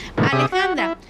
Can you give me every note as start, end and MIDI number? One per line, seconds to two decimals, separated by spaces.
0.18 0.27 44
0.18 0.27 47
0.18 0.27 50
0.18 0.27 52
0.18 0.27 57
0.18 0.27 58
0.32 0.46 48
0.32 0.46 67
0.32 0.46 68
0.32 0.46 76
0.32 0.46 87
0.52 0.74 66
0.78 0.93 64